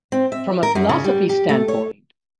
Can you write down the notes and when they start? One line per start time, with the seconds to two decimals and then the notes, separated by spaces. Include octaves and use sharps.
0.12 C4
0.32 E5
0.63 A#4
0.75 F#2
0.89 C#3
1.04 G3
1.29 G4
1.49 A3
1.68 C#5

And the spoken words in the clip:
from a philosophy standpoint,